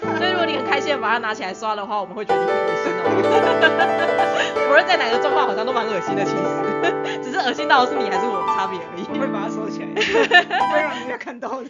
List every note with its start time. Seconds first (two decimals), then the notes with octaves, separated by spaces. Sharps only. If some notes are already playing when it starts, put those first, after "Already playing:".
0.02 A2 G3 E4 A4
0.22 A4 D5
0.40 A4
0.59 A4
0.67 G4
0.76 A4
2.29 G4 B4
2.48 A4 D5
2.68 A4
2.86 A4
3.05 A2 A3 D4 G4 B4
3.23 A4 D5
3.34 G5
3.42 B4 E5
3.62 A4 D5
3.80 G5
3.89 E5
3.98 D5
4.08 B4 E5
4.18 D5 G5
4.56 A4 D5
4.75 A4
4.93 A4
5.12 G4 B4
5.31 G4 B4
5.69 A4
5.88 A4
6.07 D3 B3 E4 G4
6.20 G4
6.26 A4
6.36 D5
6.44 G4 B4
6.58 G4
6.64 A4
6.82 G4 B4
7.58 A4 D5
7.77 G4 B4
7.90 A4
7.95 G4 B4
8.14 G5 B5
8.34 D6
8.41 B5
8.48 A5 D6
9.09 E3 A3 D4
10.60 G5 B5